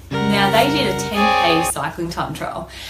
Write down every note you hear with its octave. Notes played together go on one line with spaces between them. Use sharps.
C#3 G3 A#4 F#5
C4 G#4 C#5 D5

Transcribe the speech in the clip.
Now, they did a 10k cycling time trial,